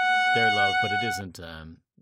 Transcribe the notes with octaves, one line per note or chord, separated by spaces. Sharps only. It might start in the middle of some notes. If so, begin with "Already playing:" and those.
Already playing: F#5